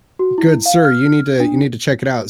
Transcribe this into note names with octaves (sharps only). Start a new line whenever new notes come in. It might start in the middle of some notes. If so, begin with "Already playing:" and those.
F#4
E4
F5
F6
D4